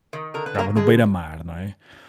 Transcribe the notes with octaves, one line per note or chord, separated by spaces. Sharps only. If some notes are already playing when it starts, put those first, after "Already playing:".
D#3
D3 A#4
B4
F#3 A#3 A#4
D3 G#3 G#4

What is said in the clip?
Jogava no Beira-Mar, não é?